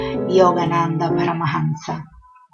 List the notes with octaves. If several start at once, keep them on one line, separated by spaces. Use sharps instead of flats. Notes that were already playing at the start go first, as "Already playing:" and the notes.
Already playing: C3 A4
G#3 B3
D3
F3 B3 D4 F4